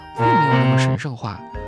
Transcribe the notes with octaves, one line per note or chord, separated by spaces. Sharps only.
A#2 A#4
C3